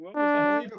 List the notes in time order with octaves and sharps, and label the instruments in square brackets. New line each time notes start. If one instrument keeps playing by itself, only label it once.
[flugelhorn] D4